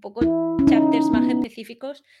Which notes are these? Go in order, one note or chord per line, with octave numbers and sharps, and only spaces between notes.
E4
C#4
D#4
B3